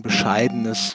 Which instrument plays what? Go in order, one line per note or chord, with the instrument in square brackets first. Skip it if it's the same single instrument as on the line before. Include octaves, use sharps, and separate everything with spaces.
[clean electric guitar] G3 F5